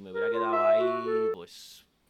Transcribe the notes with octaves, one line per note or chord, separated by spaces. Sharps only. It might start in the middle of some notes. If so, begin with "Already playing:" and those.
A#4
F4
E5
F#4
A4